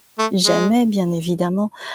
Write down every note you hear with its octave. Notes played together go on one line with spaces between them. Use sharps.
A3
G#3